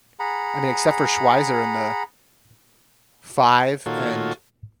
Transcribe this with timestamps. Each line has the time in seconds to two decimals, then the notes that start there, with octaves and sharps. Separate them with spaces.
0.19 G#4 F#5 A#5 B5
3.86 A#2 D#3 F4 F#4 A4 C#5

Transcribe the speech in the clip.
I mean, except for Schweizer in the five and